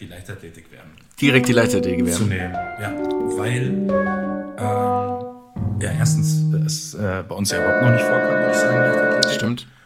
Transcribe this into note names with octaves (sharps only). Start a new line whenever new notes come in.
B3
F#5
F5
D4
F#4
A#3
G3
C#5
F#5
D4
B3
G2 A#2 C#3 G3
D#3
D3 E3 F3 G#3 A3 F#4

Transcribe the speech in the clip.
die Leichtathletik werden. Direkt die Leichtathletik werden. Zu nehmen, ja. Weil ähm, ja, erstens es äh, bei uns ja überhaupt noch nicht vorkam, würde ich sagen, Leichtathletik. Stimmt.